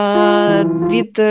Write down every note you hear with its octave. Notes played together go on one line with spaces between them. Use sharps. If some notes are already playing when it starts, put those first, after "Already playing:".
F4
E3
F4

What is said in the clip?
від